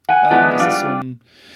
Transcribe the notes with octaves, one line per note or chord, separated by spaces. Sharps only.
F#5 G#5
F3 G#3 B3 D4 E4
G3 D4 F4